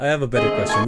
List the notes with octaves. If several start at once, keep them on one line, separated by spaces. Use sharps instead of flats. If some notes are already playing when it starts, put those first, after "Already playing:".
D3 C4 G#4 D#5
B2 A3
F4 G#5 A5 C#6